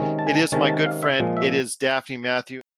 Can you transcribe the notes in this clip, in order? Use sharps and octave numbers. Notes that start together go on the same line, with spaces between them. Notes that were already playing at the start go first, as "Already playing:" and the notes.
Already playing: C3 D#3 G#3 C#4
A5
G#5
A5
C3 D#3 G#3 C#4 A5
A5
F5
E5
A#2 F3 G#3
E5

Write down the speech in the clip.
It is my good friend. It is Daphne Matthew.